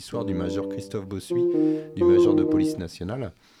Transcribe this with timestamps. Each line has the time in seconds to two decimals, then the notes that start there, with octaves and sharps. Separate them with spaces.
0.12 G2
1.30 F3
1.53 D#3
2.01 F3
2.17 F3
2.24 D#3
2.48 D#3